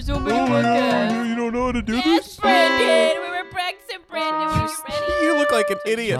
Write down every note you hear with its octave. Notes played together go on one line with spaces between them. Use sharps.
F#4
F4
B2
F5
C#5
F3
F#4
E4 G4 C#5
D#4
D5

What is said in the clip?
so Oh, many podcasts. you don't know how to do this. Yes, Brandon. We were practicing, Brandon. what When you you ready? You look like an idiot